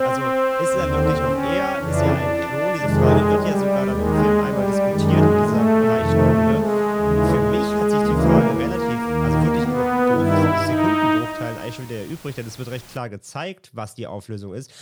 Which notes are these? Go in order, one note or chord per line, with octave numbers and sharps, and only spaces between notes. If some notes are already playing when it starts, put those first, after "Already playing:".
Already playing: C4
D#2 D3
C#4
F2 C#3 E3 D4
F2 C3 D#3 G#3
G3
D#2 D#3 G#3
G3
F#2 D#3 G#3
A3
F2 C3 D#3
G#3
D#2 C#3 E3
D2 C#3 E3 A#3
A#3
D#2 D#3
B3
G2 D#3 E4
D#4